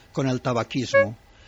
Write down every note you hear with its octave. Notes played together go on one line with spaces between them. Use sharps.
C#5